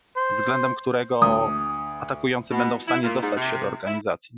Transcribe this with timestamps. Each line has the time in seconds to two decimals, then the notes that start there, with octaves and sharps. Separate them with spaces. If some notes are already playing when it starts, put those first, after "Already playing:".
0.17 C5
1.22 D2 D#6
2.50 B2
2.87 E4
3.03 A#2
3.22 G#2
3.37 C3
3.86 E4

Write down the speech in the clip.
względem którego atakujący będą w stanie dostać się do organizacji.